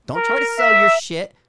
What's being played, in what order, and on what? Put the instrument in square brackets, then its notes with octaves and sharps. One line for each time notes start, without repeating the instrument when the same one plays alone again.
[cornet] A#4
E5